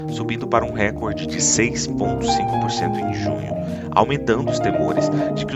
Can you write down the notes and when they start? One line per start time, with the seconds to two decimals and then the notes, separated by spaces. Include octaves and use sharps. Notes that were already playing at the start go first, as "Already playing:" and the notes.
Already playing: D#3
0.08 A#2
0.25 F4
0.41 G3
0.57 D2 D#5
0.73 D2
0.90 D3
1.06 D#2 D#5
1.22 A#3
1.38 D3
1.55 C2
1.71 A#3
1.87 C3
2.04 C2 F5
2.20 A#3
2.28 G5
2.36 A#2
2.52 A#2 G#5
2.68 A#2
2.77 G5
2.85 G#3
3.01 G#2 F5
3.18 G#2
3.26 D#5
3.33 D#3
3.50 F2 D#5
3.66 A#3
3.83 D#3
3.99 C2
4.14 C4
4.31 A#2
4.47 D3 D#5
4.61 D#4 F5
4.74 D#5
4.81 G3
4.97 D3 D#5
5.12 D3
5.20 D#5
5.29 G#3